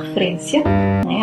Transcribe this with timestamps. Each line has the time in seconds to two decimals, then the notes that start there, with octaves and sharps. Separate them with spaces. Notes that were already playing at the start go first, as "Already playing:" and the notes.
Already playing: D#3
0.65 G2 G3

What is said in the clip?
referência, é?